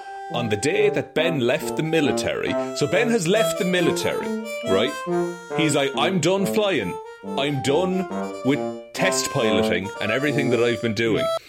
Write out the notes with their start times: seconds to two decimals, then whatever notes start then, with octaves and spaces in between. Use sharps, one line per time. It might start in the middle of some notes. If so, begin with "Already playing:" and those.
Already playing: G4
0.30 E3
0.74 D3
1.17 C3
1.49 A#4
1.61 A#2 A4
1.82 G4
2.04 A#2 D5
2.47 C3 E5
2.91 D3
3.34 E3 E5
3.55 D5
3.77 F3 C5
3.88 A#4
3.99 A4
4.09 A4
4.20 A3 A#4
4.42 D5
4.63 A#3 E5
4.86 C5
5.07 F3 A#4
5.50 D3
5.93 A#2
6.38 A2
6.81 A4
7.02 A#4
7.23 G2 A4
7.46 G4
7.67 F2 G4
7.89 F4
8.10 G2 A#4
8.21 D5
8.32 D5
8.43 D5
8.54 A#2
8.97 C3 C5
9.40 A2
9.84 A#4
9.95 D5
10.06 E5
10.17 D5
10.28 A#2
11.14 E5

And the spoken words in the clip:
On the day that Ben left the military, so Ben has left the military, right? He's like, I'm done flying. I'm done with test piloting and everything that I've been doing.